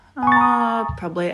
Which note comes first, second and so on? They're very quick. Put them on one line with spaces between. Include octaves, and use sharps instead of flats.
G#5 C#6 A6 A#5 D#6